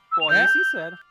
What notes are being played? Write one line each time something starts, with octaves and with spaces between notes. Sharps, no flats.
E6
F7
G6